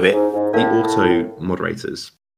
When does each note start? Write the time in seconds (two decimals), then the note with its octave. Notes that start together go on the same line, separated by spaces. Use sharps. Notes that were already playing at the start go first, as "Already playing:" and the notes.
Already playing: C#4 E4 A4
0.12 G#2
0.33 G#2
0.53 A2 A#4 D5 F5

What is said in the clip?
bit. the auto moderators